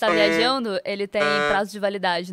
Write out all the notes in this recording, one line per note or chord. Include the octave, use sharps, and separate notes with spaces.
F3
E3
D3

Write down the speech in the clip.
tá viajando, ele tem prazo de validade,